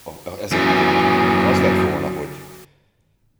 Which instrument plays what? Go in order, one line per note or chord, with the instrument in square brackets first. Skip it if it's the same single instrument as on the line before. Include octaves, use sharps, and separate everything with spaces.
[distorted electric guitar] F#2 E3